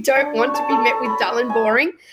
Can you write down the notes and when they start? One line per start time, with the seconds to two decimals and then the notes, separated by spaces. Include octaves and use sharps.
0.16 D4
0.38 C#6
0.54 A5
0.70 A4
0.88 A#5
1.05 B5
1.22 D#5
1.49 G#5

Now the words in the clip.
don't want to be met with dull and boring